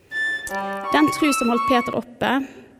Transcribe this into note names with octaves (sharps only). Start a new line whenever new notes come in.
A6
G3
C#6
E6
C#6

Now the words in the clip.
Den tru som holdt Peter oppe,